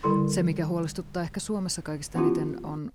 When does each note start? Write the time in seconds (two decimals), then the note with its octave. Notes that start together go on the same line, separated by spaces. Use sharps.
0.03 D3 G3 E4 A4 C6
2.14 F3 B3 C#4 E4 F4 G4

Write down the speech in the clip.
se, mikä huolestuttaa ehkä Suomessa kaikista eniten, on,